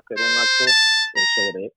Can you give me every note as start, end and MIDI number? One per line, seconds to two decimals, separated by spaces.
0.17 0.64 72
0.67 1.06 81
1.16 1.49 82